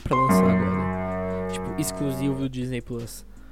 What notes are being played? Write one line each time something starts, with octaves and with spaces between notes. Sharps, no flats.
C6
F#2